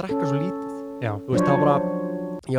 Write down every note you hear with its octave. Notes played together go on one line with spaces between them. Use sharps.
C#4 A4
F3 F#3 D4 C5 C#5